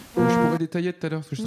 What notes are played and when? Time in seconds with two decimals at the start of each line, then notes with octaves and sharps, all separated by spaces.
0.17 F3 A#3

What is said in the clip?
Et euh, je pourrais détailler tout à l'heure parce que je Mhm.